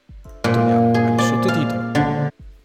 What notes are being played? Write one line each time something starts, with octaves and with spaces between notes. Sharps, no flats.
A#2
G#4
D5
F5
D3